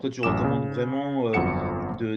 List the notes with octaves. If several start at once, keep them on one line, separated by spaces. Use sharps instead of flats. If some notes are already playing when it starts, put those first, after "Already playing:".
A1 F#2 D6 E7
C#3
G1 F2 F#3 F#5 C#7 E7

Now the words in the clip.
toi, tu recommandes vraiment euh, de,